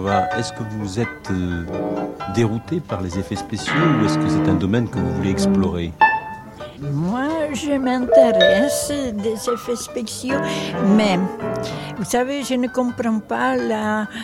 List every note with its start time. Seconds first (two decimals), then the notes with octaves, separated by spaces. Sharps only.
0.12 C#5 F#5
1.64 D3 D#3 F3 F#3 G#3 D4
3.67 D#2
4.90 C3 G#3
5.29 E2 G3
6.01 A5
7.83 C5
8.09 A#4 E5
8.41 D5
9.47 D#6 E6
10.29 G2 D#3 E5 G#6
10.73 F3 B3 D4 G4
10.85 F#3 C#4 D4
11.11 A#3 G#4 A4
11.40 B1 G2 E5
11.69 G1 C7